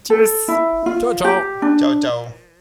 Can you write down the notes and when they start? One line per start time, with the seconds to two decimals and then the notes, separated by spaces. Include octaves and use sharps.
0.10 A4
0.48 E4
0.86 F4
1.24 G4
1.62 D4